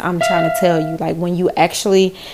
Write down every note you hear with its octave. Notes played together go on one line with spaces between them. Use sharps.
E5 F5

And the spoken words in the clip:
I'm trying to tell you, like when you actually